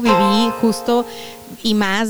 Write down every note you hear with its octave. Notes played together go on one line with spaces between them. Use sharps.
A#3 G#4 A4 C5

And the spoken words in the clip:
viví justo y más